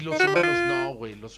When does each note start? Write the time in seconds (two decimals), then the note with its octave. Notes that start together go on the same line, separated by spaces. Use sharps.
0.11 D#4
0.19 F#4
0.27 G4
0.35 F3
0.43 F4